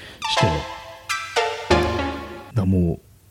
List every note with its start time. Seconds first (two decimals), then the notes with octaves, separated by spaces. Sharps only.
0.22 A5 D6
0.37 E4 C5 E5 G#5 A5 B5
1.09 D6 E6 G6 B6 D7
1.36 A4 A#4 D5 F5 A5 F6
1.70 D#2 G#2 C#4 F4 D5 G#5
1.99 C#4